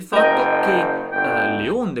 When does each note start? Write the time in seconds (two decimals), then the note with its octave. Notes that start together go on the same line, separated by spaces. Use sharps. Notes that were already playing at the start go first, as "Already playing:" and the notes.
0.13 F#1 A#4 D#5 G5
1.12 G1 G5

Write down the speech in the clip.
fatto che eh, le onde